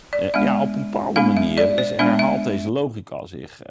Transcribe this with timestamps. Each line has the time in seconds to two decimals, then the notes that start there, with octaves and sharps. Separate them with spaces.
0.13 D5
0.34 G#3 B3 D4 E5
1.16 G#3 B3 D4 F5
1.37 E5
1.58 D5
1.78 C5
1.99 G#3 B3 D4 E5
2.19 E5